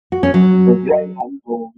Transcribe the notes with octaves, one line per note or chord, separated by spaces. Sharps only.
F#4
C#4
F#3